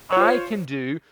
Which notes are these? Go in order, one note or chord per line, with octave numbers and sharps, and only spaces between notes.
F4 C5 C#5